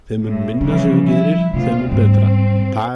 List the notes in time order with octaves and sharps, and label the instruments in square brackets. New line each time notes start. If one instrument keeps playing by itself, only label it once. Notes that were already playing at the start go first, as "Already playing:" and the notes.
[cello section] A2
[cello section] C#3 E3 [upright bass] F3 G3
[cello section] E4
[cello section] D2 F4 [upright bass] C3
[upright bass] G#2 G3 [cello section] C4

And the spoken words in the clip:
þeim mun minna sem þú gerir þeim mun betra, mm. það